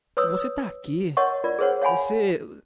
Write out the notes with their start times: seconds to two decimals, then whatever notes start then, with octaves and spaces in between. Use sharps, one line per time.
0.17 B4 C#5 D#6 E6
1.17 A#4 C#5 D#5 F#5 C#6
1.44 F4 A#4 D5
1.59 G#4 A#4 C5 C#5 F#5
1.81 C#5 F5 F#5 G#5 B5